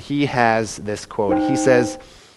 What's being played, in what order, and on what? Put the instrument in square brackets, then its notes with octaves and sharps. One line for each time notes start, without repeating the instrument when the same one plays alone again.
[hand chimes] D#4 C5 G5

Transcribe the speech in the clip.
he has this quote. He says,